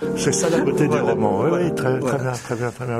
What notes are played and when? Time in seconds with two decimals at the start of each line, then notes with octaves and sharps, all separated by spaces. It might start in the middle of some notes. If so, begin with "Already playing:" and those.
0.02 D3 F#3 A3 C4 A#4
0.15 A4
0.29 G4
0.42 F#4
0.56 D3 F#3 A3 C4 G4
0.69 A4
0.83 F#4
0.96 G4
1.09 D#3 A3 C4 A4
1.23 A#4
1.37 D5
1.50 A#4
1.63 D#3 A3 C4 G4